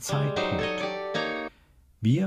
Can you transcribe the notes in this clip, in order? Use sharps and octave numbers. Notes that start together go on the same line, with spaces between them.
G3 G#3
F#3 G3 D#4 C5
A4 C#5 D#5
G4 D5
A#3 D#4 C#5 A#5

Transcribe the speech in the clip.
Zeitpunkt. Wir